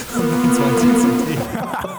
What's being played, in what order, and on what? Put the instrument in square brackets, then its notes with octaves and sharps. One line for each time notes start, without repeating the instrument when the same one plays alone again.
[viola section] A#3 B3 F4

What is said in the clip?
und meinem 20 CD?